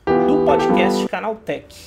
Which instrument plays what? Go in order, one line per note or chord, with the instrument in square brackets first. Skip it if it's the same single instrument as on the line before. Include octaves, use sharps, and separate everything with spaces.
[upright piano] E3 B3 F4 [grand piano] G4
[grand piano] A4
G4
[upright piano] G3 B3 F4 A4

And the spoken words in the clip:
do podcast Canal Tech.